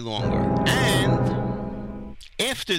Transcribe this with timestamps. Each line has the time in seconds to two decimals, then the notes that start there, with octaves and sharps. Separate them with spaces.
0.17 F#1 B1 C3 E3 G#3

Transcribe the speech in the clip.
longer. And after